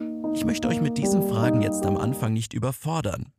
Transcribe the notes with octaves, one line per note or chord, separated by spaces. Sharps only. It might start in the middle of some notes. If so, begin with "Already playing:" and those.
Already playing: A#3 D#4
D#4
A#3
G3
D#4
G4